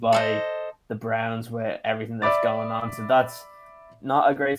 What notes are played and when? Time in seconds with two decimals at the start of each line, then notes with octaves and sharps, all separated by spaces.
0.13 A4 C5 D#5
2.22 D5 E5 B5 D6 A6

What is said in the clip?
by the Browns with everything that's going on. So that's not a great